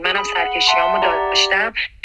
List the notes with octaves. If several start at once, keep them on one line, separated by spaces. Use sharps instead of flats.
G#4
B5
F#5
E5 F#5 A5 C6
G4 D5 A#5